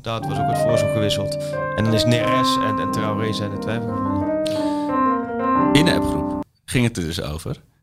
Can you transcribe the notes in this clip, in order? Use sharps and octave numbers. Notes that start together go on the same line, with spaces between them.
F2 D3 G3 G5
F5
D#5
D5
C5
D#4
C4
G2 D#3 G3
A#3
A#3
C4
D4
D#4
D4
C4
A#3
A#3
C4
F2 C3 G3 D4